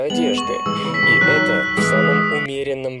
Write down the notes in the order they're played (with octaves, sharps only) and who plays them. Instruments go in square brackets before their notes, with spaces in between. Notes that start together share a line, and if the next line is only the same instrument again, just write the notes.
[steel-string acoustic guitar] G#3 B3 [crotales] F#7
[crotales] C#6
[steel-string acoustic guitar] E3 G#3 [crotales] E6
[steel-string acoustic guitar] C#3 E3
[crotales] B6
[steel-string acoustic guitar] C#3 E3
[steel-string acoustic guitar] D#3 F#3 [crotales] F#6
[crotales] F#6
[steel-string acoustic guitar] E3 G#3 [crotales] D#6
[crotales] D#6